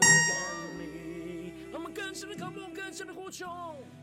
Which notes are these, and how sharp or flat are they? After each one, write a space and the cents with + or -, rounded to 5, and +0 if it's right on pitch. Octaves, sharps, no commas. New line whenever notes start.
A#5 +10